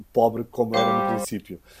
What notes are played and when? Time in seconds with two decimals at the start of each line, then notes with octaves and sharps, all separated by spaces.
0.74 G3 G4 C5 F5 D6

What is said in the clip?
pobre como era no princípio.